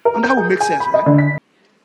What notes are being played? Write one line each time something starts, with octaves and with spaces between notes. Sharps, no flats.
A#4
G6
G#4
G#5
B5
D#5
D3
B6